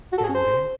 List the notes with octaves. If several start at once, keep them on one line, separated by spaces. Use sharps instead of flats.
F#4
A4
G#4
C#4
C5